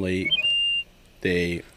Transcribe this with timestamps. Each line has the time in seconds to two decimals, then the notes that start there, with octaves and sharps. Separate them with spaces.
0.25 C#7
0.31 G7
0.37 D#7
0.43 F7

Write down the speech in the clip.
late, they